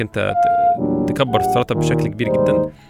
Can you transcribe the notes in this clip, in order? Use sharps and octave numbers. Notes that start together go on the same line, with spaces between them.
F5
E2 A#2 F#3 G3 D4
A#1 G3 F#5
D#2 A#2 D#3
D#2 G#2 G3 D#4 C5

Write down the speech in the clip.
أنت تكبر startup بشكل كبير جدا.